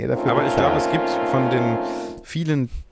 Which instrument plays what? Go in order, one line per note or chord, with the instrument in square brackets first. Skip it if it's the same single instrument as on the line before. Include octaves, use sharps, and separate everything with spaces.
[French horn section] D#3 A3 A#3 C4 C#4 F4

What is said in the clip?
ihr dafür Aber ich glaube, es bezahlt. gibt von den vielen